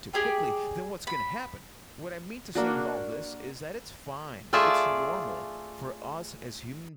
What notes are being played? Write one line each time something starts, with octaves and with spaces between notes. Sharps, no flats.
G4 G#4 D5 G5
B5
A#3 D4 F#4
A3 F4 G#4 D5 E5 A5